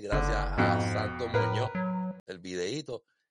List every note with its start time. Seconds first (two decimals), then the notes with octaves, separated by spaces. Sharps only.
0.12 F#1 D3
0.58 F2 G#2 B2
1.34 A2 A#4 B4
1.75 F#3